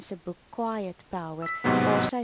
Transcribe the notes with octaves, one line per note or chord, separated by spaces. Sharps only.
E6 B6
A1 G#2 C3 F#3 B3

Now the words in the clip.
se boek Quiet Power waar sy